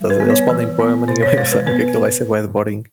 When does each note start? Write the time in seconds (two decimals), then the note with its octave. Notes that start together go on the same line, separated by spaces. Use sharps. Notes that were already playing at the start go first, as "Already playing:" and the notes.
Already playing: G3
0.10 B4
0.20 B3
0.30 C#5
0.50 E3
0.79 B3
1.08 B2 C5
1.23 C#5
1.37 G#3 C5
1.52 B4
1.67 B3 B4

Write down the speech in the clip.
Eles podem pôr, mas ninguém vai usar. Porque aquilo vai ser de boring.